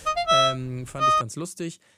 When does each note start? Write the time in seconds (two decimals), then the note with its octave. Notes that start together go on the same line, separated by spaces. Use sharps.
0.06 D#5
0.16 F5
0.27 E5
1.01 D#5